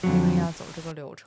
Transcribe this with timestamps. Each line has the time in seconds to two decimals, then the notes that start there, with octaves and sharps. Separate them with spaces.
0.03 F#3
0.06 F2
0.09 D3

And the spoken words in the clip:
因为要走这个流程。